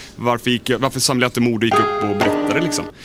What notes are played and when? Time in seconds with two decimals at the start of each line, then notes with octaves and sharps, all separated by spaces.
1.71 G#4 F5 G5
2.21 D#3 D4 A#5 B5